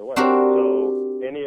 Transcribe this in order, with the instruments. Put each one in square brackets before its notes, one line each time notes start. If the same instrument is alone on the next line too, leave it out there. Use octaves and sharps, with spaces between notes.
[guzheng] C4 D4 F#4 G4 A#4